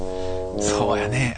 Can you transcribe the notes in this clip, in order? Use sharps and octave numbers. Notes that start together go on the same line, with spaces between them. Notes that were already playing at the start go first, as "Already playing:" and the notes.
Already playing: F#2
G#2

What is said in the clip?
そうやね。